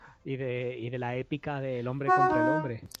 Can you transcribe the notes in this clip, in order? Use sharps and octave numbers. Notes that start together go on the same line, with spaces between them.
F#4
F#4
D#4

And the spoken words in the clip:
y de, y de la épica del hombre contra el hombre.